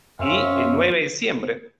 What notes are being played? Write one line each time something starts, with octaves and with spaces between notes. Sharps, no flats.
F#2 C4 C#5 E5 F5